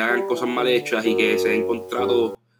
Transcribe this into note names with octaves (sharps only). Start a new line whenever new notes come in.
G3
E3
D3
F#2
G2